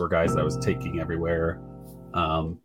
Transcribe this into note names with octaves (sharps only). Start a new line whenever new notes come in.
A#1 C3 A#4 E6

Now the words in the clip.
were guys that I was taking everywhere. Um,